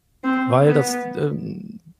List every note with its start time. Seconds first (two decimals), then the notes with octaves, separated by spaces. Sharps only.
0.24 C4
0.66 B3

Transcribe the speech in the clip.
weil das ähm,